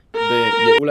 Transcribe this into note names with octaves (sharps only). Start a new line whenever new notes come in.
A#4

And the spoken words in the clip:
בייעול